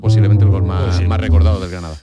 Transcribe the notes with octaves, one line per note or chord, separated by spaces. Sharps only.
A2
G#2
G2
F2
E2